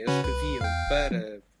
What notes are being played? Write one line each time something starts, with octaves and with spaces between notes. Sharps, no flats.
C#3 C#4 F#4 B4
C2 B4
E2 F5 G5
D#1
F3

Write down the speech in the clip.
Eles escreviam para